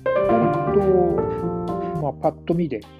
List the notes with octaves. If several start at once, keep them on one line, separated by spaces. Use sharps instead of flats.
C5
G3 D5
F4
D3 F4
F4
D#2 G4
G3
A#1 A4
F3
G3 F4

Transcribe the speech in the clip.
割と、まあ、パッと見で